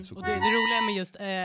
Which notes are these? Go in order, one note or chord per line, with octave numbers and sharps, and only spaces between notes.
F#4
A#5 B5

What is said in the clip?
Och kommer det, du det roliga med just eh,